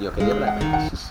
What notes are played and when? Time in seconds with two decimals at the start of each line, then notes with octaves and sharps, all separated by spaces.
0.20 G#3 F5
0.47 F#5
0.61 D#3
0.73 F#5